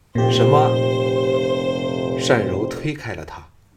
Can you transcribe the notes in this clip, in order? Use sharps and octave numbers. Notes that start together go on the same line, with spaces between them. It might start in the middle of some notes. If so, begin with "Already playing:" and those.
F1 A#2 G4 C5